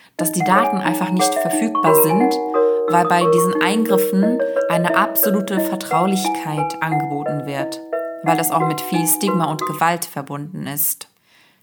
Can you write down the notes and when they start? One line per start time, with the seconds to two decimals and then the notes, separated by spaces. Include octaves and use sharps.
0.19 D#4 D#5
0.40 F#5
0.52 G#4 C#5
0.63 G#5
0.85 D#4 A#5
1.02 A#5
1.19 G#4 C#5 F#5
1.36 E5
1.53 D#4
1.75 C#6
1.86 F#4 A#4 C#5 B5
1.98 A#5
2.09 G#5
2.20 D#4 F#5
2.54 F#4 A#4 C#5 D#6
2.88 D#4 E6
3.05 D#6
3.21 A#4 C#5 C#6
3.38 C#6
3.55 D#4
3.89 A#4 C#5
4.23 E4 D#5
4.39 C#5
4.56 B4 C#5
4.73 D#5
4.90 E4 E5
5.23 B4 C#5
5.57 E4 D#5
5.91 B4 F#5
6.25 E4 G#5
6.58 B4 G#5
6.92 E4 F#5
7.26 B4 D#5
7.59 E4 D#5
7.93 B4 E5
8.26 D#4 F#5
8.60 F#4 B4 F#5
8.94 D#4 G#5
9.27 F#4 B4
9.61 F#4 D#6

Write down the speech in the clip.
dass die Daten einfach nicht verfügbar sind, weil bei diesen Eingriffen eine absolute Vertraulichkeit angeboten wird, weil das auch mit viel Stigma und Gewalt verbunden ist.